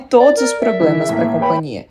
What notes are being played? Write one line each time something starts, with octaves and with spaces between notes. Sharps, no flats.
D5
A#4
E5
C#3 E3 E4
A2 A#3
B4 C#5 G5 B5